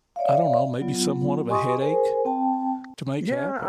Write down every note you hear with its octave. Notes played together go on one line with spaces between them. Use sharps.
C#5 D5 E5 F5
F#3 B3 F4
G4 D#5 G#5 C6 C#6 D#6
G#4 A#4 C5 G#5
C4 G5 A5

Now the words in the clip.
I don't know, maybe somewhat of a headache to make yeah, happen?